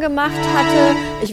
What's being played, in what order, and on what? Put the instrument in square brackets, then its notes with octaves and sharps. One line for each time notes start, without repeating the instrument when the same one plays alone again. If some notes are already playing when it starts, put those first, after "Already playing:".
[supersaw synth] D3 E4 A#5 B5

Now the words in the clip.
gemacht hatte. Ich